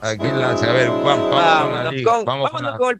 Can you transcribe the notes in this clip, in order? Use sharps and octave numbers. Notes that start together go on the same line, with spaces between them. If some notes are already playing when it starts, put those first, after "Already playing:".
F#3 G#3 C4 D4 E4